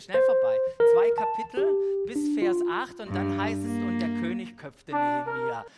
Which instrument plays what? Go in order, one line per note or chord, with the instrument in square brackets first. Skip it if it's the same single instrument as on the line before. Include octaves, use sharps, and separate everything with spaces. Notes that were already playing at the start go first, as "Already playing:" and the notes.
[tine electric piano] C5
A#4
A5
G4
D4
F4
[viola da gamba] G2
A#3
[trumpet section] D4
A#4